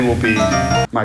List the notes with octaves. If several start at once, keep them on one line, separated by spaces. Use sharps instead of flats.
F2 B2
A#3 G6 D#7
D#1 F#3 C#4 D4 E4
C3 D5 D#5 F5
C2 A#4 F5 F7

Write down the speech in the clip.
will be my